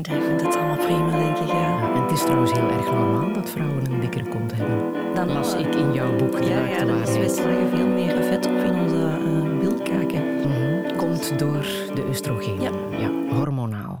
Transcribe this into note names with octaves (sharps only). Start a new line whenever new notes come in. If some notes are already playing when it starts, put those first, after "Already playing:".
C2 C3 E3 A3 D4
F3 A3 D4 F4
F3 A3 D4 F4
F3 A3 D4 F4
F3 A3 D4 F4
E3 G3 B3 E4
E3 G3 B3 E4
E3 G3 B3 E4
E3 G3 B3 E4
G#2 F3 A#3
G#2 F3 A#3
G#2 F3 A#3
G#2 F3 A#3
E3 G#3 B3 D4
E3 G#3 B3 D4
E3 G#3 B3 D4
E3 G#3 B3 D4
E3 G3 C4
E3 G3 C4
E3 G3 C4
E3 G3 C4
F#3 B3 D4
F#3 B3 D4
F#3 B3 D4
F#3 B3 D4
C3 E3 G3
C3 E3 G3
C3 E3 G3
C3 E3 G3
C3 E3 A3 D4
C3 E3 A3 D4
C3 E3 A3 D4
C3 E3 A3 D4
D#2 D3 G3
D#2 D3 G3
D#2 D3 G3
D#2 D3 G3
C#3 E3 A3
C#3 E3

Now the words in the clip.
Hij vindt het allemaal prima, denk ik, ja. Ja, en het is trouwens heel erg normaal dat vrouwen een dikkere kont hebben. Dan Las ik in jouw boek De ja, Naakte ja, dat is, wij Waarheid. slagen veel meer vet op in onze eh bilkaken. Mhm. Komt door de oestrogenen. Ja. ja, hormonaal.